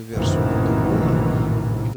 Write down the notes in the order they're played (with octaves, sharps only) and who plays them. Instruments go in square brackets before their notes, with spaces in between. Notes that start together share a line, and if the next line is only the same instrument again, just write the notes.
[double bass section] A#1 F#2 A2 C3 D#3 E3